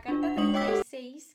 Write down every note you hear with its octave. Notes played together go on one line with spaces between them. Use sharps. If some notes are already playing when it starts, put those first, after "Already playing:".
D4 F4
F#5
G#3 D4 D5 D#6 F#7
C#5 D#5 G5 D6 E6 B6
G4 A4 F#5